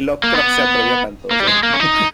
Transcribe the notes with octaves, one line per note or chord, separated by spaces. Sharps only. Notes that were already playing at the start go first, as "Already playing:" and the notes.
A#3
B3
A#3
G3
G#3
A#3
C#4
D#4